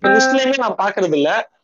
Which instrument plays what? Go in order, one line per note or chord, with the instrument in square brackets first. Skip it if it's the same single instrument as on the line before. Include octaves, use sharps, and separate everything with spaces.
[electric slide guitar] C4